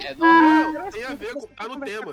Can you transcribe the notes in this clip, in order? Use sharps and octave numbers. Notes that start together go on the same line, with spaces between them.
E4
D#4